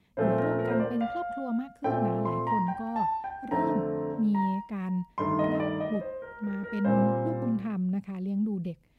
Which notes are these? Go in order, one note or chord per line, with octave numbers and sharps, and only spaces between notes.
A#2 F3 A3 C4 C5
A#4
A#4
C5
D5
F5
A#2 A3 C4 G5
C6
A#5
G5
A5
G5
F2 D3 A3 C4 A#5
A#5
G2 D#3 A3 C6
D#5
D5
D#5
C5
A#4
A#4
A#4
A#2 G3 C4 C5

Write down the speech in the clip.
อยู่ร่วมกันเป็นครอบครัวมากขึ้นนะ หลายคนก็เริ่มมีการรับบุตรมาเป็นลูกบุญธรรมนะคะ เลี้ยงดูเด็ก